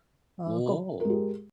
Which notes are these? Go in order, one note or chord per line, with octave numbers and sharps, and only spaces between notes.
G#3 G4 A#4